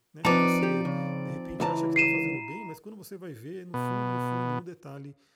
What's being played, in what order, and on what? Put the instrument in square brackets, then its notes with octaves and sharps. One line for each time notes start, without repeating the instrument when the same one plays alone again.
[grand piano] F3 C4 [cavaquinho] D#4 D5 [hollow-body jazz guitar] B4 A5
[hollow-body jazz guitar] G4
C#3
[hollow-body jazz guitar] C#2 E3 A5 [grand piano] E4 A#5
[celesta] C7 D#7 E7
[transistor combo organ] B2